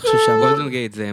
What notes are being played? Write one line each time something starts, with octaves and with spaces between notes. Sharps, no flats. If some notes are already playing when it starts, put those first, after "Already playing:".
B4
A4